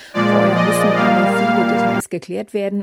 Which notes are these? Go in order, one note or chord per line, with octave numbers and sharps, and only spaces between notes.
A#2 F3 G#3 D5
D#5
A#2 G3 A#3 F5
F5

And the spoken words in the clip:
Vorher müssen aber viele Details geklärt werden.